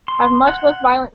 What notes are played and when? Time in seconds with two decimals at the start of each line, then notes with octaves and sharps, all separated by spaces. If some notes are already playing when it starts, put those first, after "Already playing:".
0.08 C6
0.48 F#5